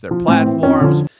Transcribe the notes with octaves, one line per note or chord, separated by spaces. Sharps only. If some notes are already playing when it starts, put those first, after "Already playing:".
F3
A2 C4
E3
F2 C#4
D3 F3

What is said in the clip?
their platforms,